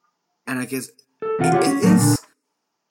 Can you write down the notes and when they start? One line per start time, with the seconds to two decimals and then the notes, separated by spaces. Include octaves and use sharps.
1.22 A4
1.39 E2 C3 F4 F#5
1.52 F4 G4 C#5 F#5
1.67 C#4
1.82 A2 F#3 A3 A#3
1.98 A#2 D3